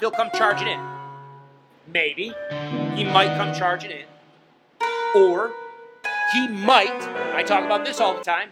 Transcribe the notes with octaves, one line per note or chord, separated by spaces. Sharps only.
F5
F#4
C#3
D5 G6
D3
E3 G#3 B3 D4
D#3 D#5 F#5
A#4 B4
B4 G#5
C4 B4
B3
B2 F#3 A#3 B3
A2 C3 G3 B4
G#3 D4
F#3 C4 A4